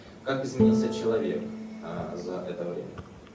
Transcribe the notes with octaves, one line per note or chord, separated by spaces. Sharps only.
A3 A4